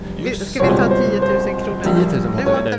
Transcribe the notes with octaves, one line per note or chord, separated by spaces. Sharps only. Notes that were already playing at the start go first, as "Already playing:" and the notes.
Already playing: F1 G3
C#2 B2 G3 C4 C#5
C5
C5
A#1 A#2 G3
C#5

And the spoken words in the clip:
en. Ska vi ta 10 000 kronor? 10 000 måttar vi nu.